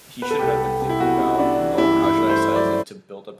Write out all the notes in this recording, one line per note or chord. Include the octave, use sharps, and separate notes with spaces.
B3 B4
A4
C2 G4
A4
B3
C3
E4
B3 F#4
C3
B3 D4
E3
G2 E4
G2
E4
A3
C5
A3
F#3 D5